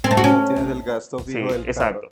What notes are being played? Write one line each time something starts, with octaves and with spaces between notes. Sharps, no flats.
C4
A3
F#4
C#4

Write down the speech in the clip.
Y no tienes el gasto fijo sí, exacto.